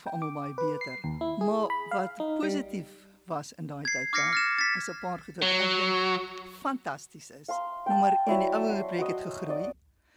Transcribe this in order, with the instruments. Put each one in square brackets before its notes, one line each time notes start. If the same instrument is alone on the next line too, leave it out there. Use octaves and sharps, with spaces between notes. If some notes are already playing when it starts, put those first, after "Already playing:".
[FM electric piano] G5
D6
B4
C7
D#2
E4
G#4
B5
F5
D#4
G3
[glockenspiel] G#6 C7
D6 F6 G#6 A#6 C7 C#7
F6 A6 E7
A6 B6
[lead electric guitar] F#3
[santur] F5 A#5 C6
G5 A5
F#3 E4 D5
F#5 C6
F#4 D#5
D5 D#5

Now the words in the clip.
vir almal baie beter. Maar wat positief was in daai tydperk is 'n paar goed wat ek dink fantasties is. Nommer 1, die ouer projek het gegroei.